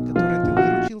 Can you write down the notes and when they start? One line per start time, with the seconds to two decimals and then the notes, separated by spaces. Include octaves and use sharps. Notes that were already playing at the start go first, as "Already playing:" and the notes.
Already playing: B1
0.16 F3 F4
0.43 A#1
0.57 F#4